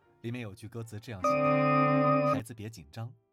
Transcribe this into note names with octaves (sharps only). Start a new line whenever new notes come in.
D3 C4 D5 D#6